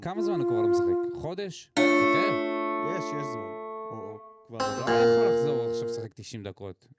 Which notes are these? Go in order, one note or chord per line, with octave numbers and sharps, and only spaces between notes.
F4
A3 D4 F4 C#5
C4
A#2